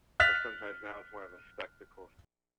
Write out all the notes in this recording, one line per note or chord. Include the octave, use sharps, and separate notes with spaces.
F6 F#6 A6 B6 F7